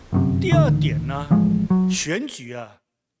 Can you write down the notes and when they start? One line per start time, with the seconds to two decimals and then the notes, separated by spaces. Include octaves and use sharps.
0.13 G1 F#2 C3
0.52 A1 D2 D3 D#3
1.31 A1 F3 G#3
1.70 F#3